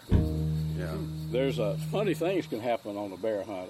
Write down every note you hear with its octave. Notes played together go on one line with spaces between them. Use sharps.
D#2 D#3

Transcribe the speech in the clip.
Big. Yeah. There's a funny things can happen on a bear hunt.